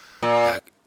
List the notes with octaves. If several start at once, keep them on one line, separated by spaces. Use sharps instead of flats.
A#2